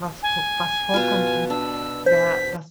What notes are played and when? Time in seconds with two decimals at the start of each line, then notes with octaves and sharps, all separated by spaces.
0.23 G#5
0.94 B2 F4
1.50 D4 E6
2.06 C5 B6